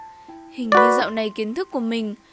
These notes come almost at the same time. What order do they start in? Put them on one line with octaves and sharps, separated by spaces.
D5 F#4 B4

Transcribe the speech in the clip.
Hình như dạo này kiến thức của mình